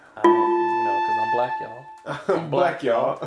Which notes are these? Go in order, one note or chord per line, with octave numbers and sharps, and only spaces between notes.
F4 A5